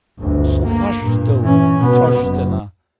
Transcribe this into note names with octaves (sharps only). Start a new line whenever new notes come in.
G1 D2
A#3
G2 A#2
E3 C#4
B2 B3
F#1